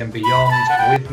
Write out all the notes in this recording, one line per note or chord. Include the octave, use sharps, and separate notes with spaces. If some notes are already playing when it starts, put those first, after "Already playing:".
B5
B5
A5
F#5
G5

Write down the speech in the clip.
and beyond. With